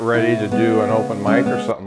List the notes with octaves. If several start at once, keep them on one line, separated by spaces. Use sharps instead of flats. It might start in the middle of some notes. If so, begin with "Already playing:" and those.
B2 E4
G#3 B3
C#3
G#3 C#4
B3